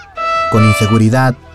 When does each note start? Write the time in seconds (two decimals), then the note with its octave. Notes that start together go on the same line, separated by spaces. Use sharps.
0.18 E5
0.56 D5